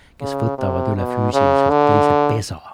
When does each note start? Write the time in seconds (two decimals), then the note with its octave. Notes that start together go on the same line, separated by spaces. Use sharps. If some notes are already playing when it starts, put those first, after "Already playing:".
0.21 C#3
0.58 C3
0.96 B2
1.33 C#3
1.70 D3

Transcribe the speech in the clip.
kes võtavad üle füüsiliselt teise pesa,